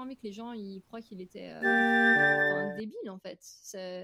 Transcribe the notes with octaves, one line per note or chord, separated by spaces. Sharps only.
A#3 G4 A6
D3